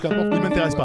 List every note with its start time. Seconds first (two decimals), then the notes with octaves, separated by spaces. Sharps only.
0.11 G#3
0.32 D4
0.51 D4